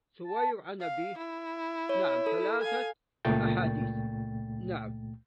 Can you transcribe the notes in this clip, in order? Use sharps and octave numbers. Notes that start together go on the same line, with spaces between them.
A5
F5
E4
C#5
A4
F5 G#5
C#2 A#2 A3 G5 A6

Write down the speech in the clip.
ثوير عن أبيه. نعم ثلاثة أحاديث. نعم.